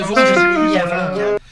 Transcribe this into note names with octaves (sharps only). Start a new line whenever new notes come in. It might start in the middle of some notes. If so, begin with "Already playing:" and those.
C4
F4
D#4
F3
F3
F#3
G#3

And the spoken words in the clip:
pense que c'est plus, voilà, euh,